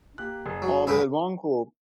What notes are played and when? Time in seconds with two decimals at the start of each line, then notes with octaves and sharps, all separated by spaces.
0.18 A#3 G4 F#6
0.46 F#1 G#4
0.62 F#3
0.87 F1 G2 G#4 B4 G5 E6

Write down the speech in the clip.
عابربانک و